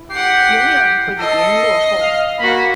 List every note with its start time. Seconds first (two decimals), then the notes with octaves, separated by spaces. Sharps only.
0.11 G4 F#5 C7
1.18 A4 D#5 C7
2.01 F5
2.39 A#3 F#4 B5